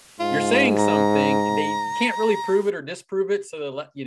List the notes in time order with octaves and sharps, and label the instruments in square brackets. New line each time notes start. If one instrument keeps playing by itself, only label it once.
[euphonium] G#2 [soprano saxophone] F4
[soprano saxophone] A#5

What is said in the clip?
you're saying something, they can't really prove it or disprove it, so they let you